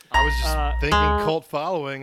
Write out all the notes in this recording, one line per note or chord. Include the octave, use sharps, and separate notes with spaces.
A#1 A#5
D2 G#3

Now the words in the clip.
I was just Uh, thinking cult following.